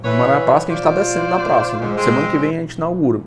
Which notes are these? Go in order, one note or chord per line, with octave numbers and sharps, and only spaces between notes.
E3 B4 C#5
F4 C5 D5
G#2
G#3 C4 C5